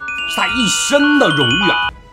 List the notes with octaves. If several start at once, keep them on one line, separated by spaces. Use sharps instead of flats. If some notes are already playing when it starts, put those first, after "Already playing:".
Already playing: A#5 D6 F#6
D#7
F7
F#7
A#5 D6 F6 F7
D#7
F#7
C#6 F#6
G7
F#7
D#7
G#5 B5 D#6 F#6